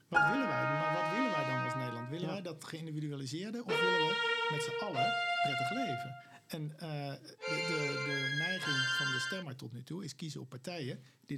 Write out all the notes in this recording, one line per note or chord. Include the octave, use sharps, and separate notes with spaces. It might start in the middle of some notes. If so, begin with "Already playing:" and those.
D#4 G#5 F6
A#4
F5
A4 C5 F6 C7 D7
G#6 C7
C6 F6 G6 A6